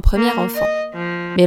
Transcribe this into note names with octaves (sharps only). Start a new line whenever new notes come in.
A#3
D#5
F3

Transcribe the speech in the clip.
premier enfant. Mais